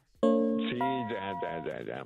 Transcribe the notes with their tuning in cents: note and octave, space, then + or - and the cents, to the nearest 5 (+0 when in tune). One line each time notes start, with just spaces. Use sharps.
A#3 -45 D4 -30 C#5 -35
F5 +0 B5 -40